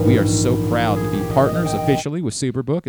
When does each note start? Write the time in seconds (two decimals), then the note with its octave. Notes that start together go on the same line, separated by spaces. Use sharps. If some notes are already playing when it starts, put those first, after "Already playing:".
Already playing: A#1 G#2 E3 G3 A#4
0.96 G#4
1.14 G4
1.31 D#5
1.49 D#5
1.66 G5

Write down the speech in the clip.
We are so proud to be partners officially with Superbook.